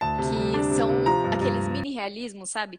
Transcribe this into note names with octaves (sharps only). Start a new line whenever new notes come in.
D2 A5
C3
G3
D4
C3
C3
F3 A#5
G2
G2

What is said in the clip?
que são aqueles mini realismos, sabe?